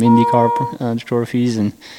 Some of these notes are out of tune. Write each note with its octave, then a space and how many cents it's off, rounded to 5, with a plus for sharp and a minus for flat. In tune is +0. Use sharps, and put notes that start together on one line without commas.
A#4 +30